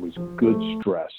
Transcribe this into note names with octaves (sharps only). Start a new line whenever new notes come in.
F3
A3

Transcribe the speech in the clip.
was good stress,